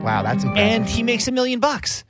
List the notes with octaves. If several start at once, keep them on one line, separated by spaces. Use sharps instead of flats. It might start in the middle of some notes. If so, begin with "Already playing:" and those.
Already playing: D#3 G3 G5
C4
C#5
G3
D5
G3
C3 D#5
A3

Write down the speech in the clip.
Wow, that's impressive. And he makes a million bucks.